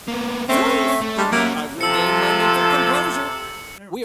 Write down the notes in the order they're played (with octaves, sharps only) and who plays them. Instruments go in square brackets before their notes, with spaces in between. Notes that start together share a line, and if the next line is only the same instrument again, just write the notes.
[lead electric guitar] A#3 B3
[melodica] A3 E5 [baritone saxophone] C4 [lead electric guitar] C#4
[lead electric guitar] A3
[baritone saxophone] G3 [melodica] G#3 D4 D5
[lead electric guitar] F#3 C#4 [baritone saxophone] A#3 [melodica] E5 F#5
[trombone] C3 [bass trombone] F3 [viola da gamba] A4 [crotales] E6 C#7